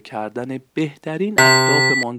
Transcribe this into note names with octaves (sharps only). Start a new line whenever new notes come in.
C3 B6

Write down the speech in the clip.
کردن بهترین اهدافمان